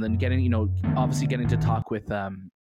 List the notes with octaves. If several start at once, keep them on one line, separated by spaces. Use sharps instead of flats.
F#2
D3 E3 A3 B3
G#1 A2 D3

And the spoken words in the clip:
Then getting you know obviously getting to talk with um